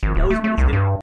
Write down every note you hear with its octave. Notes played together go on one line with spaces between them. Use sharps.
G#1
D1
A3
A3
C2
G2